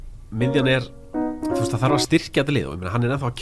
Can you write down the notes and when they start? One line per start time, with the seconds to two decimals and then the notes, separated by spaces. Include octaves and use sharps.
0.41 A#3 C#4
1.14 B3 D#4
1.42 D#4
1.51 C#4 F4
1.87 D#4 F#4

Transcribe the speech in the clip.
miðjan er þú veist það þarf að styrkja þetta lið og ég meina, hann er ennþá að